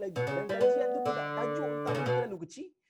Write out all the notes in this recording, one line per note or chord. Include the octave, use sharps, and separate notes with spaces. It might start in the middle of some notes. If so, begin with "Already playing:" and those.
B2
C#3
G3
B3
D3
B2
C#3
B2